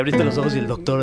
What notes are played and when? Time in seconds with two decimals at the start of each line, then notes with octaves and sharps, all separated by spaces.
0.13 B3
0.20 F#2 A3
0.43 G#3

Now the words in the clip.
abriste los ojos y el doctor